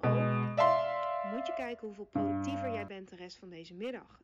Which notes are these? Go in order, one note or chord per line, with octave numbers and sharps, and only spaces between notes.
B2 G#3
D5 E5 F5 C6
G2